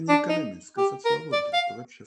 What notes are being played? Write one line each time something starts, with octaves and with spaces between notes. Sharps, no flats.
D4
D#4
G4
A#4
D5
F5